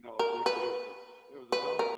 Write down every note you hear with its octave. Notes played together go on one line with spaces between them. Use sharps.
A#4
B4
B4
A#4